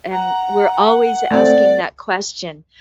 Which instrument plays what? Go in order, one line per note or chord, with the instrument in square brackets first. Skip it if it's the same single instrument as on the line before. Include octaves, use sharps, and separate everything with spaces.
[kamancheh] F#5 [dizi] A#5
[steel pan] A3 C4 [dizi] D5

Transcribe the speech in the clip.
And we're always asking that question